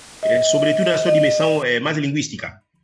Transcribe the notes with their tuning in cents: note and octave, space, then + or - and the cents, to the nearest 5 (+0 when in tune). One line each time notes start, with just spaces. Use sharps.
D#5 +40
D#5 -35